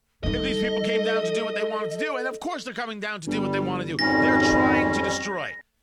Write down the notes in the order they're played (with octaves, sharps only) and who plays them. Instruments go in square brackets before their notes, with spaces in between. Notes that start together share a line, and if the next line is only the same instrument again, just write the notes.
[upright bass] G3 D#4 [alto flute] A4 [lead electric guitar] D#5
[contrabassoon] G1 [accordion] G3
[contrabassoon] G#1 [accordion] F2 G3 C#4 [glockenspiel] A#6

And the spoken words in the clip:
if these people came down to do what they wanted to do? And of course, they're coming down to do what they want to do. They're trying to destroy.